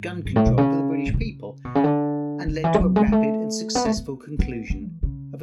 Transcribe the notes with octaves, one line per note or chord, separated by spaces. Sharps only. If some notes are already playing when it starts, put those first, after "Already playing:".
Already playing: G#2
F#2
A2
B2
C#3
A2
B2
C#3
B2
C#3
D3
D3
E3
G#3
F#3
G#3
G#3
A3
B3
A3
B3
B3
B3
E3
C#3